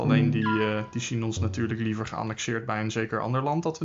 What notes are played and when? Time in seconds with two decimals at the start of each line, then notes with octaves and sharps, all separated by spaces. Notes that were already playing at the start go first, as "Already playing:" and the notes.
0.05 D3 B3
0.42 B5 F6 G#6
1.36 F#2